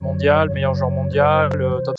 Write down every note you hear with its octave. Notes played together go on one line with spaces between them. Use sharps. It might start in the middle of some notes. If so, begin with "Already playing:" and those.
Already playing: F#2 D3 F#3 C#5
F#2 C#3 F#3
F#2 C#3 F#3 C5
C3 E3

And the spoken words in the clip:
mondial, meilleur joueur mondial, top